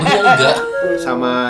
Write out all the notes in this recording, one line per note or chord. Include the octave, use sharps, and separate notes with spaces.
F6
A#4
C#5